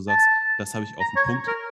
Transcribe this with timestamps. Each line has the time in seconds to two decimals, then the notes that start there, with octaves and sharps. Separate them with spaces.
0.09 A5
1.01 A#5
1.16 C#5
1.48 A#4